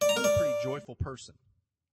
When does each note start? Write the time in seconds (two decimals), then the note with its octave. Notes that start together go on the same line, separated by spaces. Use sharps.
0.01 D5
0.09 A#5
0.17 A#4
0.24 D5